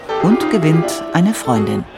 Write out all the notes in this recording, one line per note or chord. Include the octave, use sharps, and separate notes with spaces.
G4 A4
F#4 G#4
F4 G4
D#4 F4
E4 F#4
F#4 G#4
F4 G4
D4 E4
A4
F#4 G#4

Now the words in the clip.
und gewinnt eine Freundin.